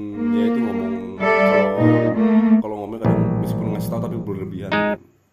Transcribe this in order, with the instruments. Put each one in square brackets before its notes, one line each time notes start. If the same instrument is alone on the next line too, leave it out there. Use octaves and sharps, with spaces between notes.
[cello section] A#3
G3 A4 D5 E5
A#2 D#4
A3 A#3
[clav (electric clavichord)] A#1 [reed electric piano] A2 E3 G3
[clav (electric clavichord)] G#3 D#4